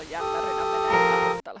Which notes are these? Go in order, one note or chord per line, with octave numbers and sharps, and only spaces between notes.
G4 A4 D#6
F3 A#4